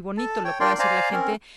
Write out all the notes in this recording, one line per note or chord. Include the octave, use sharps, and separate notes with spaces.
A4 A5
C#5 G5
D4 F4 A#4 D5 G5 C6
C5 D5 F5 G#5 A#5
C4 C#4 A#4